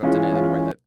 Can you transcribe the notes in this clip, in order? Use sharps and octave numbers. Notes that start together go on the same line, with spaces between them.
E3 G#3 C#4 F4
E3 G#3 C#4 F4